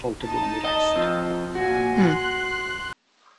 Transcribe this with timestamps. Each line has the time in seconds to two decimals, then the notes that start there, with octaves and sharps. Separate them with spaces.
0.22 D#4 A5
0.64 D#5
0.96 F3 C4
1.55 A#2 F#4 G#5
1.98 C6 F#6